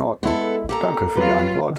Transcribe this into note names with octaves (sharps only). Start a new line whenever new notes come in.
G#3 B3 E4 A4
A#3 G4 A4 A#5
F#3 F4 G4 B4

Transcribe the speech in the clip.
Ordnung. Danke für die Antwort,